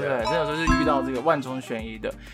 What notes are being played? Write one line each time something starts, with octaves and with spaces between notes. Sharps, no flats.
D#5 A5 B5
C4 D#4 E4 C6 E6 G#6